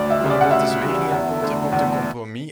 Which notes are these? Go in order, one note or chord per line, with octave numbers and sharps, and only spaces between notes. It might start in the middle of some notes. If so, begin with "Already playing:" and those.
Already playing: D2 D5
E5
C#3 G3
D5
F#5
D2 E5
C#3 G3
E2
D3 A3
E2